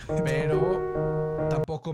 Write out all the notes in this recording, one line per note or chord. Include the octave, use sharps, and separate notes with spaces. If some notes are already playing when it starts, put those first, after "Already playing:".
D#3
F#4
D#3
D#3